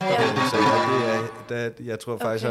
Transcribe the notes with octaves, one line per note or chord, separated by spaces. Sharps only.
F#3
B2
B2
G2
B2
A2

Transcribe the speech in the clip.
Ja. Øh, så ja, det er, der, jeg tror faktisk Okay.